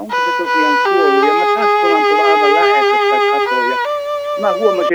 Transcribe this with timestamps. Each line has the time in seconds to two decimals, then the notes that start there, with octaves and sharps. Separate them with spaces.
0.10 B4
0.47 B4
0.86 G4
1.22 G#4
1.60 G#4
3.48 B4
3.85 D5